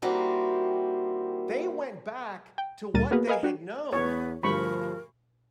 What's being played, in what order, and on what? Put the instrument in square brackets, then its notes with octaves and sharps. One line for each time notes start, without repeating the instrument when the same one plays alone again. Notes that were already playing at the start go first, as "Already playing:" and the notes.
[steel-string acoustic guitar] D#2 G3 A#3 C4 E4 F#4
[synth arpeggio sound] G5
D2 A#2 G3 A#4 A6 D#7
A#3 B3 F#4 G#4 A#4 B4
A#4 B4 D#5 F5 G#5
D4 F#4 G4
[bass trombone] E2 [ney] B3 [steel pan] C#5
[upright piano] D2 G2 [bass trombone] F3 [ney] A#4 [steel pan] B5 C#6